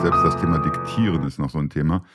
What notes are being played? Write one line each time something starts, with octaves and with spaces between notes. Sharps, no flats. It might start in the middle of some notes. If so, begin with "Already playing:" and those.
Already playing: E2 C3 F3 A3 D6
D#6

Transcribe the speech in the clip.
Selbst das Thema Diktieren ist noch so ein Thema.